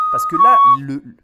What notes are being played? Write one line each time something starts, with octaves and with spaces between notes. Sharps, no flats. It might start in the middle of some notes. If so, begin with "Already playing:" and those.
Already playing: D#6
D#6
C#6